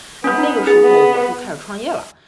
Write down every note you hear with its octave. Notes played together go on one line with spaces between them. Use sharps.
B3 C#4
D#4
G#4
B3